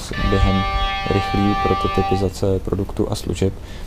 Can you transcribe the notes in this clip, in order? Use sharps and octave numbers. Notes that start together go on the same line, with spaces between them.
G4 D5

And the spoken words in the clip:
během rychlé prototypizace produktů a služeb